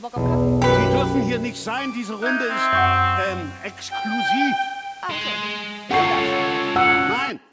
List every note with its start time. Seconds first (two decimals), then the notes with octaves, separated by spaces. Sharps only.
0.16 B1 E2
0.62 F#2 G4 B4
1.77 D6
2.22 D#4 E5 F#6 G#6
2.50 C4
2.73 F#2 F#5 C#6 G6
3.92 G5
5.09 G#3 C6
5.91 C#4 F4 A4 C#5 F#5 C#6 C7
6.76 F#5 E6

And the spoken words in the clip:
Bock auf Kaffee. Sie dürfen hier nicht sein. Diese Runde ist ähm, exklusiv. Ach so. Ist Ja. sie das? Nein.